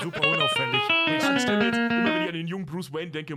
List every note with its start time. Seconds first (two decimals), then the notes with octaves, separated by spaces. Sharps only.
0.23 C#5
0.40 D#5
0.56 A#4
0.74 G#4
0.90 E4
1.07 D#4
1.23 C#4
1.36 B3
1.48 G#3
1.61 A#3
1.73 A#3
1.90 A#3
2.06 D#4